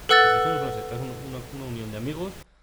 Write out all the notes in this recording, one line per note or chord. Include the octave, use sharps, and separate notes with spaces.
A4 B4 F#5 E6 F#6 A6